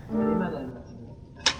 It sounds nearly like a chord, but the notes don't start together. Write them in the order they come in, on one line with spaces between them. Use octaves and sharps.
A3 D4 A#4 G4 A4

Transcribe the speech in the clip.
لماذا لم؟